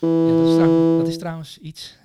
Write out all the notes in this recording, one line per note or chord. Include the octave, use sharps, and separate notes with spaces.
E3